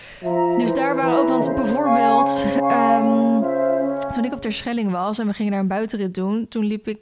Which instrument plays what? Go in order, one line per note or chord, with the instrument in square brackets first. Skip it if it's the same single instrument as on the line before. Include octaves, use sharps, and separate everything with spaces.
[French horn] F3 [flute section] E5 A#5
[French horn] E3 [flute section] C5
[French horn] E3 [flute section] E5 A#5
[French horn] C#3 [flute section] C5
[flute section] F5 G#5 C#6
C5
F5 G#5 C#6
C#4
F4 C5 E5
C#4